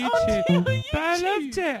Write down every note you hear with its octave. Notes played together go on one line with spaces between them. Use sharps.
E5
F3
A2